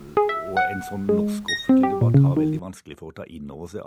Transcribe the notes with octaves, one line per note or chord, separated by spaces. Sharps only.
G#4
E5
F#5
G#3
A#6
C4
G4
A#2
C#3
D#3